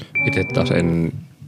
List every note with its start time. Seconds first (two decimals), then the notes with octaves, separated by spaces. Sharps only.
0.15 D3 C#4 D7
0.46 C3 B3